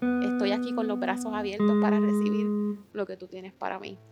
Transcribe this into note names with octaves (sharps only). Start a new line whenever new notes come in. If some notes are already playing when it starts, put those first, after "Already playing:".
B3
G#3